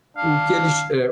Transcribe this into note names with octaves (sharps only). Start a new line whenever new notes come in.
D4 F5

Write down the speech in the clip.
o, que eles, é,